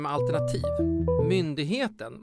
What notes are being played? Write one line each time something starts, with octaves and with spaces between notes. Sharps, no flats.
B2 B4
B2 D5
E2
D5
E2 E4
E2
B4
B2 A4